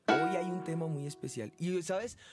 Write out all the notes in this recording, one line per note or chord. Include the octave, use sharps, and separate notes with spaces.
E4 F#4 A#4 F#5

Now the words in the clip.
Hoy hay un tema muy especial. Y, ¿sabes?